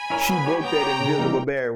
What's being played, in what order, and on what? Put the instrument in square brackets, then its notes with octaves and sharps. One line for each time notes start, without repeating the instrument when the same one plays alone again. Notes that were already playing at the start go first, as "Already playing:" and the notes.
Already playing: [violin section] G#5 B5
[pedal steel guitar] E4 A#4 C#5
B3
G4 C#5
[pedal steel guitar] B3 [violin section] G5 A#5
[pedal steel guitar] G4 C#5
C#3
E3 G3 A#3 D#4